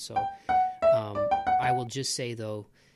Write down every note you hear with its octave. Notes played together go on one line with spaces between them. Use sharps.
G5
F#5
E5
D5
G5
F#5
F#5